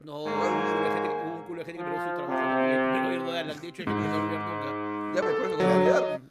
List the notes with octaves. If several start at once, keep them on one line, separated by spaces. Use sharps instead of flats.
G#2 D#3 A#3 C#5 G#5
F3
C3
G#2
A4
F#3
D#5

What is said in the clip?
No, hubo un, culo de gente que, hubo un culo de gente que perdió su trabajo también el primer gobierno de Alan. De hecho, hay gente que no va a olvidar nunca. Ya, pues por eso no Claro. lo va a olvidar.